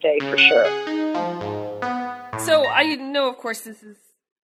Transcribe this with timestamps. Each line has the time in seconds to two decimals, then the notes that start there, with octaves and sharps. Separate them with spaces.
0.20 C#3
0.38 F#5
0.65 G#4
0.87 D#4
1.14 F3
1.41 G#2
1.82 B3
2.33 A2
2.64 A#5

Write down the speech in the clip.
day for sure. Mm-hmm. So I know, of course, this is